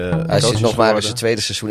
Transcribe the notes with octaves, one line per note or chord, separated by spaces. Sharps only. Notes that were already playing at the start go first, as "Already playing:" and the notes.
E3
D3
A2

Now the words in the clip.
eh Hij zit nog maar in zijn tweede seizoen.